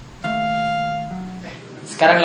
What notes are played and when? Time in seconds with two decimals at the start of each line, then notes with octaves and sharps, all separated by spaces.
0.24 D#2 A3 E5 F5
1.11 F#3